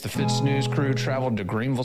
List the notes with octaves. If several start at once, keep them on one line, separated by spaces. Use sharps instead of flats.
B2 G#3 G#5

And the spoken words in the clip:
the FITSNews crew traveled to Greenville,